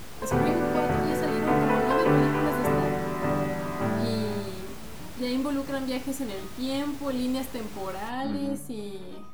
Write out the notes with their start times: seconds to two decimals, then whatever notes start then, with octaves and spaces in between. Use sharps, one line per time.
0.22 C5
0.31 E2 B2 A3 G4 B4
0.45 B3 D4
0.60 B3 D4
0.75 B3
0.89 E2 B2 A3
1.09 B3
1.28 A3
1.47 D2 D3 A3 B3
1.62 A3 C4
1.70 B4
1.76 F#4 A4
1.90 A4 C5
2.05 D2 D3 A3 G4 B4
2.34 G4 B4
2.63 E2 D3 G3 F#4 A4
3.22 E2 D3 G3
3.79 A2 G3